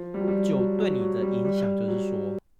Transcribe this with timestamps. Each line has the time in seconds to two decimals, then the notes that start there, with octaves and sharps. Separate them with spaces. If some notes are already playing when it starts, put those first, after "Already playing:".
Already playing: F3
0.14 G3
0.21 F#3
0.28 G3
0.57 F#3
0.79 F#3
1.01 F#3
1.22 G3
1.45 G3
1.88 F#3